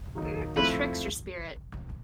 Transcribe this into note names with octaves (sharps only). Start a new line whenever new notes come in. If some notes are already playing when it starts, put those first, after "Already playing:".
D#3 F#3 A#3 D#4
F3 A3 C4 E4 B4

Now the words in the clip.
the trickster spirit,